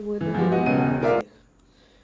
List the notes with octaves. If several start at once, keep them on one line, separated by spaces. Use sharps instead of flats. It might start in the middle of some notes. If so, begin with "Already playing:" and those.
E3
F3 G#3 F#4 G4
B3 F#4 D#5 F#5 G#5
E1 E2 C#3 G#4 D#7
D#4 F4 A#4 D5 E5 F5